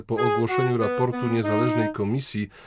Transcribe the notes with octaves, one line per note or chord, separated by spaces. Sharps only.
G#4
F#4
B3
B3
D#4